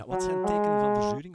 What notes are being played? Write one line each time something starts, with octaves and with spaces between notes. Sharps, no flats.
F#3
G#3